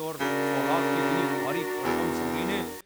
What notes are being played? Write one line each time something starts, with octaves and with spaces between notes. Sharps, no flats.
C#3 D4 F#4 A#4
E2